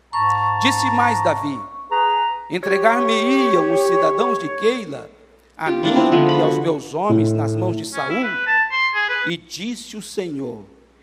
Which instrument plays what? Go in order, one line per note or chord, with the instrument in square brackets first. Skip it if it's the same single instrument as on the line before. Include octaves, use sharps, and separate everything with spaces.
[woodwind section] G#2 A5 A#5 [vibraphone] C#6
[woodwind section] G#4 B4 [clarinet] A#5
[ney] G4 [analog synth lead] C#5
[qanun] F4 G4
A#3 D4 E4
B3 C4 E4
D3 F3 G#3 B3
B5
F#4
[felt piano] A2
[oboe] C#4
E4
B4
A5
C6
G#4
B4